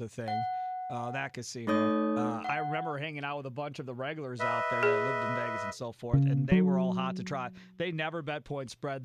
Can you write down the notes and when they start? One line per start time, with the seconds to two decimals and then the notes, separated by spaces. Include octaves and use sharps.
0.28 F#5
1.67 A3 D#4 A4 C#5 D#6 G6
2.44 F#5
4.40 B4 D#5 E5
4.83 G#4
6.13 C#3
6.52 F#3